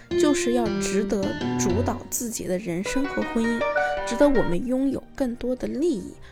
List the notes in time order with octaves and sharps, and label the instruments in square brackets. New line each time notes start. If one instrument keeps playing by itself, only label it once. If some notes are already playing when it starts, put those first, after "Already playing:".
[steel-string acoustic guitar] F4
G3
D4
B2
F#2
[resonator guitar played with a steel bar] B4
F#4
D#4
A#4
D5
F#5
G3
C4
A#4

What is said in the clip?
就是要值得主导自己的人生和婚姻，值得我们拥有更多的利益，